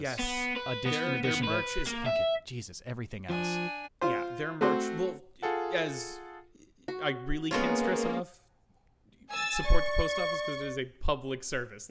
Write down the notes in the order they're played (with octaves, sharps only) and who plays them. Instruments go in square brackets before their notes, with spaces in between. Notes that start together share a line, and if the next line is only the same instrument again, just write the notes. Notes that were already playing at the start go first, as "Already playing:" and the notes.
[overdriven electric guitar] B3
B4
B3
B3
B4
A#3
E5
[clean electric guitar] F3 [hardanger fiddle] D4 G#5
[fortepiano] F4 C5
A3 C4 F#4 C5
[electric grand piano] F4 G#4 A4 F#5
[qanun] F#4
[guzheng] G#3 C#4 F4 [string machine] A#3 [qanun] B3 A#4 C#5
[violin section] G#5 E6 A6
[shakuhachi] D5 [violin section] C#6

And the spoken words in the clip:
Yes. Addition, Their- in their addition merch to is- fuck it, Jesus, everything else. Yeah, their merch. Well, as I really can't stress enough, support the post office because it is a public service.